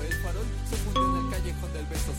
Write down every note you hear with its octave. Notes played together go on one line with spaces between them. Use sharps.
A6
C4 C#6